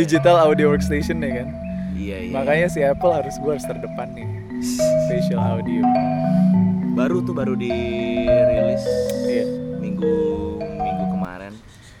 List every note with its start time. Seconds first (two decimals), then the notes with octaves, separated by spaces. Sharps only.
0.15 C#3 E5
0.44 F#3
0.73 D#2
1.02 A#3
1.31 C#3 E5
1.61 F#3
1.89 D#2
2.18 A#3
2.47 E3 E5
2.77 G#3
3.01 F#5
3.05 G#2 E5
3.34 B3
3.64 E3 E5
3.93 G#3
4.22 G#2
4.50 B3
4.79 D#3 D#5
5.09 F#3
5.38 G#2
5.66 B3
5.83 F#5
5.95 D#3 E5
6.24 F#3
6.54 G#2
6.83 B3
7.12 B2
7.41 G#3
7.70 E2 E5
7.99 B3
8.17 E5
8.27 B2 D#5
8.57 G#3 C#5
8.86 E2 B4
9.06 C#5
9.15 B3
9.24 B4
9.44 D#3
9.73 F#3
10.02 E2 A#4
10.32 E2
10.60 D#3 E5
10.80 F#5
10.89 F#3
10.99 E5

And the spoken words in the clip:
Digital audio workstation ya kan. Iya iya. Makanya si Apple harus gue harus terdepan nih. Spatial audio. baru tuh baru dirilis. Iya. Minggu minggu kemarin.